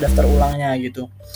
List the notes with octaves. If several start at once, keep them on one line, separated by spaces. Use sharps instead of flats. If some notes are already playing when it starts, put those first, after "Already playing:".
C2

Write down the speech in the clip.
daftar ulangnya gitu.